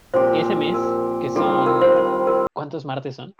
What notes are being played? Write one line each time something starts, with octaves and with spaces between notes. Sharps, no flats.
A#2 F3 C4 G4 C5
A#4
D#3 G3 C4 F4 A4
A#4
C5
A#4
A#4